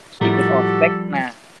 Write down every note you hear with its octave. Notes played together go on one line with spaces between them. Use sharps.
A2 F3 G3 E4 F#4 G4 A4 A#4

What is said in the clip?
ikut ospek. Nah